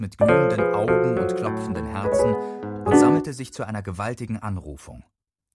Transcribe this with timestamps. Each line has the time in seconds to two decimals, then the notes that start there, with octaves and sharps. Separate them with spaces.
0.21 D5
0.29 F3 A4 C#5
0.58 F3 G#4 B4
0.88 F3 F#4 A4
1.16 F#3 F#4 A4
1.46 A2
1.75 A2
2.04 G#3 B4
2.12 C#5
2.19 G#4 B4
2.33 B3
2.63 G#2
2.86 G#4
2.91 B3 D4 F#4